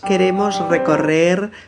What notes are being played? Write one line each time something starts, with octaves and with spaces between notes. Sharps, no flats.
G3
G3
G3
G3
C4
D#4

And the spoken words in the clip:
queremos recorrer